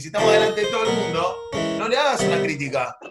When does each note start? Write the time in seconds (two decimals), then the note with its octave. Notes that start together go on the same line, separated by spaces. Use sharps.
0.18 C3 F3 A3 C4 D#4 D5
0.40 D#5
0.64 C5
0.85 B2 F#3 B3 A#4
1.53 E3 G#3 C#4
2.19 C3 D#3 G3 B3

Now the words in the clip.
Si estamos delante de todo el mundo, no le hagas una crítica.